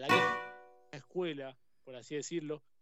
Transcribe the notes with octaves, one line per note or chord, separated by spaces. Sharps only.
F#4 B4 D5